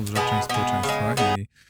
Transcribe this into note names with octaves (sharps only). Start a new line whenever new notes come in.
B2 G#3 B3
B2 G#3 B3
C#3
G#3
C#3 G#3 B3 D#4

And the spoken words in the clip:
duża część społeczeństwa i